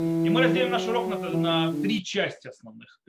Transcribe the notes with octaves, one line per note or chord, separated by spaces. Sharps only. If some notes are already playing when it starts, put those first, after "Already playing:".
Already playing: E3
F#3
E3
E3
D3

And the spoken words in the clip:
И мы разделим наш урок на, на три части основных.